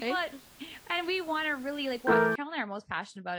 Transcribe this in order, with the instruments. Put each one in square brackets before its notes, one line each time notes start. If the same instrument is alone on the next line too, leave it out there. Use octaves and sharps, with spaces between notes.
[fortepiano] E3 A3 E4 [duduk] A#4 [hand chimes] D6 G6